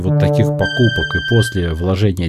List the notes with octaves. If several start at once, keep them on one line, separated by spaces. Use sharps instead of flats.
D3
G6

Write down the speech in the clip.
вот таких покупок и после вложения